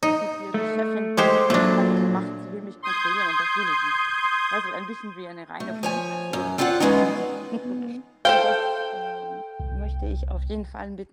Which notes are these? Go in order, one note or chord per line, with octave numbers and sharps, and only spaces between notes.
D#4
A3
G#3 G4 C5
A#2 F#3 A3 D4
C6 D#6 G6 G#6
A3
F3 C#5 G#5
F#2
C4 F4 A4 D5 E5 F#5
E3 F3 G#3 B3 C#4 D#4
A4 C5 F5 G5
C2